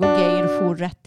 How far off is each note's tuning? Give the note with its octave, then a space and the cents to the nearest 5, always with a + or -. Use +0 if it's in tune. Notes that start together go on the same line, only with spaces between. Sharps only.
D4 +0 F#4 +0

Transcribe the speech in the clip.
och Geir for rätt